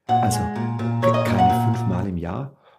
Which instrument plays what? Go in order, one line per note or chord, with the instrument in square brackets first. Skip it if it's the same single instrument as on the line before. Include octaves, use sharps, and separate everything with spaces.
[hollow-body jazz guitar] A#2 F#5
G#3
A#2
A#2
A#2 C#5
D#5
A#2
F#5
A#2
A#2